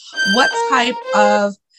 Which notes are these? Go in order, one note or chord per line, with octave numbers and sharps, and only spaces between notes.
G6
A#4
C5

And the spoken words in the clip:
what type of